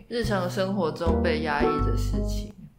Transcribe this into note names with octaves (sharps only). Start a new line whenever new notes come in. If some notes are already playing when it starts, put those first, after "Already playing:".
B2
D#2 G3 A#3 F4 B4
B3 E4 F#4 A4
G1
G#3